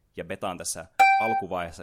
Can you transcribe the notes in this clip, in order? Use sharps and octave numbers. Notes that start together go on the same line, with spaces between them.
G5